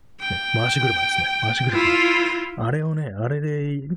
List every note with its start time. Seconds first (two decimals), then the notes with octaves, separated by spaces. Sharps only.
0.21 G5
1.72 E4 F4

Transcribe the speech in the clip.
ね、回し車ですね。回し車。あれをね、あれで